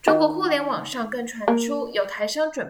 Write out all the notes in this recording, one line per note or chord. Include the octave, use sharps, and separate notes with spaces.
D#3
A#3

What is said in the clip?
中国互联网上更传出有台商准。